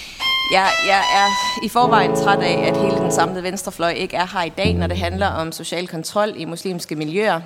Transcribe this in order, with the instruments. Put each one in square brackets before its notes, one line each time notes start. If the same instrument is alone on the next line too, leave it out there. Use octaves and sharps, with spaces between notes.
[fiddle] C6
E5
B5
[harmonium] A2 C#3 E3
[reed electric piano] F2